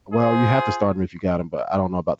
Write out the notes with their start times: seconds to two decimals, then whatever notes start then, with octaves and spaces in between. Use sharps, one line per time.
0.14 F4 G#4 C5